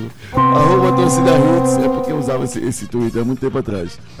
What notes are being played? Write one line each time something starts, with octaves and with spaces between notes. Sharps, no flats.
C3 B3 C4 C6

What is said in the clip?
viu? Arroba torcida hits, é porque eu usava esse, esse Twitter há muito tempo atrás.